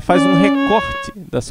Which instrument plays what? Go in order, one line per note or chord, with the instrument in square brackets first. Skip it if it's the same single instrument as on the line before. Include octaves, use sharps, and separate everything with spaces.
[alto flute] D4
[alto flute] C#4 [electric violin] D5
[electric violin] C#5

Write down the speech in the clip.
faz um recorte das